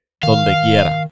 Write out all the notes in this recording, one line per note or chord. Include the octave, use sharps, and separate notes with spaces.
D#3 F5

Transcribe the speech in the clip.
donde quiera.